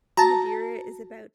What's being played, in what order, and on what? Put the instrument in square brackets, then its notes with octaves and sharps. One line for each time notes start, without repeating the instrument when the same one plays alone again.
[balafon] F#4 [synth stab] A5 A#5